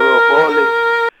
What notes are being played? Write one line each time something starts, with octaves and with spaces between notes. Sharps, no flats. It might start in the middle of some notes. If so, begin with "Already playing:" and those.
Already playing: A#4
A#4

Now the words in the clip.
dos goles.